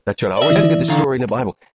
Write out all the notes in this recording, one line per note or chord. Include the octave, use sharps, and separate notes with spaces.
D5 E5
E3
D3 D#4 F5